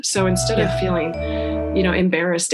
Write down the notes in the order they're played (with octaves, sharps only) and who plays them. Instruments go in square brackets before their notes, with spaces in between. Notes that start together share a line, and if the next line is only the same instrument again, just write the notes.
[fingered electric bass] A#1 B2 [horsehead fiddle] E5 F#5
[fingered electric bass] D#2 [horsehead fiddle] A3 D#4 [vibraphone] D5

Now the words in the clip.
so instead yeah. of feeling you know embarrassed